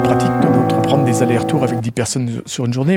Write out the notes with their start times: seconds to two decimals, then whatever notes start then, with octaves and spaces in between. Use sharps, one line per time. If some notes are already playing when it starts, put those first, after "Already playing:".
Already playing: B2 C4
0.39 A2 E3 C#4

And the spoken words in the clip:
pratique que d'entreprendre des allers-retours avec 10 personnes sur une journée.